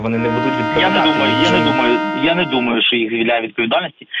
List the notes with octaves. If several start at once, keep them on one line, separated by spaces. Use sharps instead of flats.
D#4 F5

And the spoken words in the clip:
Вони не будуть відповідати. Я не думаю. Я не думаю. Я не думаю, що їх звільняє відповідальності.